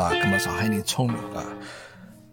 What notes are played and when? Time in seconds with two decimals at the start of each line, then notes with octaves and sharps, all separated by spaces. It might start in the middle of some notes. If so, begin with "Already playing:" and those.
0.10 F4 A4
1.09 G2